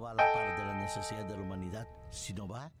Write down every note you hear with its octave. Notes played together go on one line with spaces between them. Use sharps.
A4 D#5 G5 G#5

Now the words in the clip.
va a la par de la necesidad de la humanidad, sino va